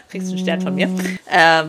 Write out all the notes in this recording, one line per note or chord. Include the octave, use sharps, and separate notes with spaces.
F#3